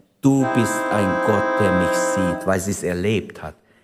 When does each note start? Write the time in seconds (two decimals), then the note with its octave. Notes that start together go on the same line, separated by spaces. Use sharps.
0.40 C4 D#4 E4 C5